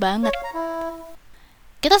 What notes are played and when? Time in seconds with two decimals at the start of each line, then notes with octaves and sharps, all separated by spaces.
0.23 C#5
0.34 F5
0.44 A#5
0.54 E4